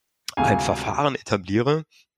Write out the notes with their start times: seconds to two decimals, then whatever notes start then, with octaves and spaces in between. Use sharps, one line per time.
0.37 D2 C3 F3 G#3 F5 G#5